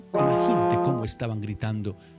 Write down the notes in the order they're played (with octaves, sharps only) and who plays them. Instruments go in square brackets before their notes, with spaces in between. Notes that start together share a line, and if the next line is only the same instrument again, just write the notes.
[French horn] F3 [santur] G#3 D#6